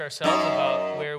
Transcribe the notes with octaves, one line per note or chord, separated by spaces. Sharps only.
F#2 D#4